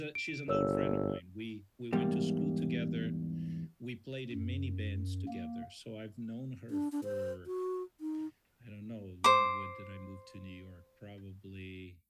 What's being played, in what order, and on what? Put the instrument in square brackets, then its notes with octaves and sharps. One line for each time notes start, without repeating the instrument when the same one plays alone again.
[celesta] D7
[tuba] G1 [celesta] A#4 C#5 E6
[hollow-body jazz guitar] E2 G#2 G3 A#3
[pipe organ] F#2
A#3
[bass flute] D4
D4
C5
F#4
D#4
[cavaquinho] C5 D6